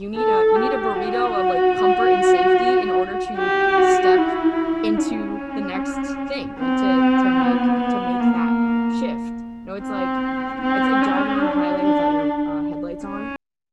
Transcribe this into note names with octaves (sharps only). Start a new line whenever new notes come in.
A4
G4
F#4
G4
F#4
E4
C#4
C4
B3
B3
A#3
C4
C4
C#4
D4
D4
C#4